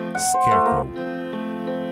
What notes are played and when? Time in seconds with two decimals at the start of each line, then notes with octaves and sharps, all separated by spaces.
0.15 F#5
0.34 C5
0.51 A3
0.66 A#3